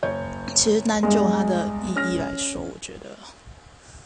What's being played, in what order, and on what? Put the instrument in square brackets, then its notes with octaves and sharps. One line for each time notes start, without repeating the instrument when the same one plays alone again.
[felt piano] F#1 C#5 G6
[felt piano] E2 G2 [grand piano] G#3
[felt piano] C#4 F6 A#6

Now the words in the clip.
其实单就它的意义来说，我觉得。